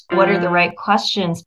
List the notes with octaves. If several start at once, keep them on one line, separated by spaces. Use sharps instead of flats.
F3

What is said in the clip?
What are the right questions?